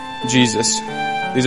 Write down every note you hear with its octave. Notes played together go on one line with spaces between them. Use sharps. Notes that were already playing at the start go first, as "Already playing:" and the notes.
Already playing: C4 A5
A3
A3
D3 G5
F#3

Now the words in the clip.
Jesus. These